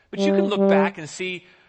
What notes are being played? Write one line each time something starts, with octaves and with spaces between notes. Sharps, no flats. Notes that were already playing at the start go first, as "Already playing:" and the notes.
G3
G3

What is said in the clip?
But you can look back and see,